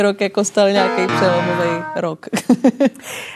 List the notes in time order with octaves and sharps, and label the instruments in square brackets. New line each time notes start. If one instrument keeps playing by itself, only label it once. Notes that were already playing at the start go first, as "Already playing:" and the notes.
[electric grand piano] B3 A4 [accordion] A#4 F5 G#5
[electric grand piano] A#2 D#3 [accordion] D#4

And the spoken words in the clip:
rok jako stal nějaký přelomový rok.